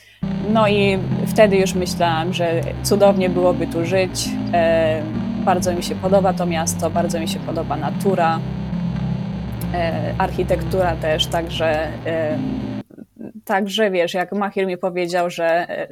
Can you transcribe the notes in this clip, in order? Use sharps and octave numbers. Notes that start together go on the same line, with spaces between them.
E1 E3 G3
E1
C3
E1
E1
C3
E1 F3 G#3
E1
E1
E1
E2
E1
C3
C3
C3
C3
C#2
C3
C#2 G3 A#3
C3 G3 A#3
C#2 G#3 C4
C#2 A#3 C#4
C3
C3
A#2
A#1
A#1
A#1 G#3 C4
A#2
A#1
A#1
A#2
A#2
A#1 G3 A#3
A#1
A#1
G1
G2
G2
G1 F3
G2
G1
G1
G1
G1
G2 E3 G3
G1
G1
C3
C2
C3
C3 E3 G3
F3 G#3
C3
F3 G#3
C3 E3 G3
C3
C2
C2
C3 F3 G#3
C2
E3 G3
C3
A#2
C2
A#2
C2 F3
A#2
A#2
C2
C2
C2
C2 E3
A#2
C2
C2
C2
C2
C2
A#2
C2
A#2
A#2
A#2
A#2 G#3 C4
C2
A#2